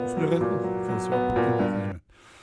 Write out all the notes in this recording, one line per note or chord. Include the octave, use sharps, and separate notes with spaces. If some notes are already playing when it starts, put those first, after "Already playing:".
Already playing: A#2 B3
F#3
A#2
F#3
F#3
B3
A#2
G2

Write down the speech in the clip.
O senhor Red Bull, faleceu há pouco tempo, infelizmente.